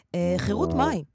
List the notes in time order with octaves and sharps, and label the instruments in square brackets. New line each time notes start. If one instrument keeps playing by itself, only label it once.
[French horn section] F2
E2